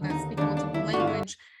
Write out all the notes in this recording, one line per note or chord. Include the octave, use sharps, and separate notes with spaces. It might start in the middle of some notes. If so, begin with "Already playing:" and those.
Already playing: D#2 D3
D#4
D#2 D3 D4
D4
E4
G2 D3 F4 F#4
E4